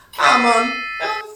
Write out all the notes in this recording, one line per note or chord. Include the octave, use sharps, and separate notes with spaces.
E6 A6 B6 C7 D#7